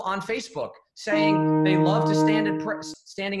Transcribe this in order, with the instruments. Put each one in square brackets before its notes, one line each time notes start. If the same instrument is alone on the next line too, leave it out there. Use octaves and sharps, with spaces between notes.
[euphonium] D#3 [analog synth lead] D#4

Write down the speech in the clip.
on Facebook saying they love to stand in pre- standing